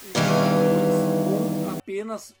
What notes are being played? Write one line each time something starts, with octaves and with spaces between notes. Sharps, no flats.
E2 G2 D#3 E3 F5